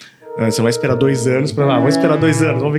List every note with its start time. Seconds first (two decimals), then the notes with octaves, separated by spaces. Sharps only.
0.22 D#4 A4 A#4
0.89 A2
1.60 E3 C#4
2.21 A#2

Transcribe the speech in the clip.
É, você não vai esperar dois anos para, ah, vamos esperar dois anos, vamos ver